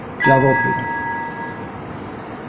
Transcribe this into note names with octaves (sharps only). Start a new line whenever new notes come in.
A#5 G#6 B6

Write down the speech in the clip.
جواب بدم.